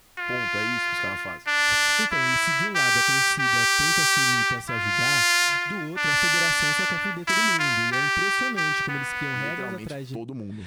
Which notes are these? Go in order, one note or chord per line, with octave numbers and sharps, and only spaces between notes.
F4
D4
E4
G4
G4
F4
D4
E4
F4
G4
G4
B3